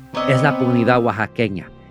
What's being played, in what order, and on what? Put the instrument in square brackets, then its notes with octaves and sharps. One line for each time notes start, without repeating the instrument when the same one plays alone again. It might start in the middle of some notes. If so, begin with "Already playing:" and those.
[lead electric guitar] B3 [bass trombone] C4 [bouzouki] C#5 D#5 [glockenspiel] A#5 D6 E6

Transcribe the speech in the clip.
es la comunidad oaxaqueña.